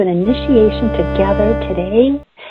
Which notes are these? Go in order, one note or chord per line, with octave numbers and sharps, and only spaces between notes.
C2 D4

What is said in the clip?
an initiation together today.